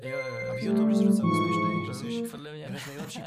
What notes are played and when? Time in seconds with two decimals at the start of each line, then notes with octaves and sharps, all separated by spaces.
0.04 C5 C7
0.61 G3 A3
1.22 G#2 E3 F3 C#6
2.02 A#3